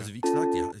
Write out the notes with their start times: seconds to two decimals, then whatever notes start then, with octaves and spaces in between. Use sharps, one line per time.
0.23 C#4 F4 A4 A5